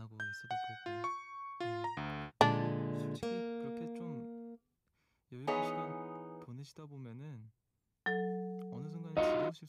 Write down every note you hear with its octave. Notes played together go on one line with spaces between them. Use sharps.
G6
F#5
F4
C#6
F4
A#5
D2
A#2 D3 G#3 D4
A#3
E3 B3 D#4 G#4 C#5
F#3 A4
D#4 F4 F#4 D#5